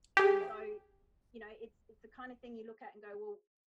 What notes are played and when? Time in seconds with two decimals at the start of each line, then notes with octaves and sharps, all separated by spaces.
0.17 G4 G#4